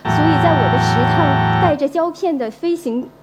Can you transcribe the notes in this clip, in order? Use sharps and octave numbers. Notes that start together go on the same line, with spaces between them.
E2 A2 F#3 G5 A5 A#5